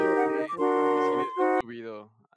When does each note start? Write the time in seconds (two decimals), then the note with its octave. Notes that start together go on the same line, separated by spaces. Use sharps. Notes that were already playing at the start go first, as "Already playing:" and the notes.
Already playing: D#4 G4 A#4
0.17 F#5
0.38 D#5
0.47 D6
0.57 D4 F#4 A#4 C6
1.37 D#4 F#4 C5